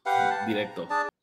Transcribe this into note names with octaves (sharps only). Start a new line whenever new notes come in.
G4 B4 F5 F#5
A5
A#5
D4 G#4 D5 A5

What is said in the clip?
directo.